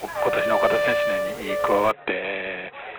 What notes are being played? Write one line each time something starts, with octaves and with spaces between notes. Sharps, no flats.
D5
D5